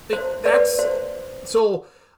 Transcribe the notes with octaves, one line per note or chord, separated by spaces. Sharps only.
C5
B4 D5
C5